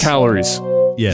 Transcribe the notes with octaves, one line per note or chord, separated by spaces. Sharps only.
B2 F#3 D5
C5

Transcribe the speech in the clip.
of calories. yes.